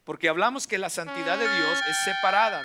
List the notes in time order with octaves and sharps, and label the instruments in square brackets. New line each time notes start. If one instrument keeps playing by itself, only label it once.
[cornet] C#4
[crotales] F6 A6 C#7
[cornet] G5